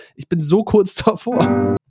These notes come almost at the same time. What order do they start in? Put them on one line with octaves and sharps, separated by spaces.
B3 A#2 G2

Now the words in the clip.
Ich bin so kurz davor.